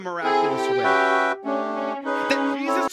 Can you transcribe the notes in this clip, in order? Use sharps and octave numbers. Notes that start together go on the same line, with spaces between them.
C4 E4 G#4 A4
G4
C#4 F#4 B4 E5 G5
A3 C#4 D4 G4
C#4
C#4 D#4 G#4 B4
C4 E4 A4 C#5